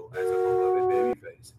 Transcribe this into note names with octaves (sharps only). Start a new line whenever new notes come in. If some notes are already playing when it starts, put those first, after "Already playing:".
F#4 A#4
B4